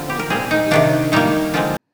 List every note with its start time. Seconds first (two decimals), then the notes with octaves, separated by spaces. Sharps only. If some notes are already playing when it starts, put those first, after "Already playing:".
Already playing: D3 F3 C4 F4
0.10 G4
0.19 A#4
0.30 A#2 G3 C4 G#4
0.51 D#4
0.71 C3 D#3 A#3 D4
1.12 D#3 G3 A#3 D#4
1.54 D3 F3 G#3 C4 F4